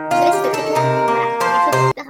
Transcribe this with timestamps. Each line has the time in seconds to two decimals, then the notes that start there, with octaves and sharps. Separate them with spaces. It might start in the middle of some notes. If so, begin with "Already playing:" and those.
Already playing: D#3
0.11 C#4 F4
0.33 G4
0.44 D#3
0.54 A4
0.75 C3 A#4
1.08 A#3
1.40 F3 C5
1.72 C3 C5